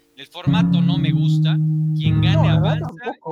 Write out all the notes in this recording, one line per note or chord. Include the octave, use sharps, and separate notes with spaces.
C#3 F3 C#4
D#3
D#1 A2 D#3